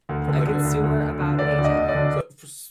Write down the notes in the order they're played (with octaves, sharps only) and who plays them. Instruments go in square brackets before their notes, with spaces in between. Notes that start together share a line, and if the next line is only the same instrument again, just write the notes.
[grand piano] D2
D3
D3
D2
D2
D3
D3
D2 D5
D2
D#5
D3
D5
D3